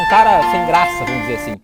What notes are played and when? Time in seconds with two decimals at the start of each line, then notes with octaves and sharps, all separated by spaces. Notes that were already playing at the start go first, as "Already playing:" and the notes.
Already playing: A5
0.10 A#3
0.42 F4
0.74 F4
1.07 D4